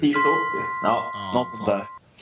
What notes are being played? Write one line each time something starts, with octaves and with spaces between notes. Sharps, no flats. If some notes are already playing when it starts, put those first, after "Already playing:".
C6 F6 B6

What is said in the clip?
Tidigt 80? Ja, Ja, något sånt där.